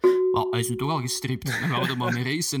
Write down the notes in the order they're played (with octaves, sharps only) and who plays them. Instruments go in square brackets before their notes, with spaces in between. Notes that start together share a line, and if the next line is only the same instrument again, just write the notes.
[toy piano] F#4